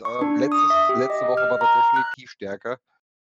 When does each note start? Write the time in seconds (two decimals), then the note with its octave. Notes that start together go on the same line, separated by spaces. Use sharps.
0.05 C#6
0.21 D4
0.52 D#6
0.70 E5
0.89 G4
1.10 D#5
1.37 F6
1.61 A#5
1.96 F#6